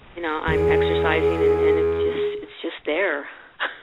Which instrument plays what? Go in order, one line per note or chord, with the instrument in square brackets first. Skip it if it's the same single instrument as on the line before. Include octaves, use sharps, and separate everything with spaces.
[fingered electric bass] E2 [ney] G#4